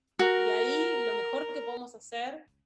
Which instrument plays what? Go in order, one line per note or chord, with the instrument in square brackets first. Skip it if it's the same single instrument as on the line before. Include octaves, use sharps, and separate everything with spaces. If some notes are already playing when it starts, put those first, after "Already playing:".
[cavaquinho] F#4 [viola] A#4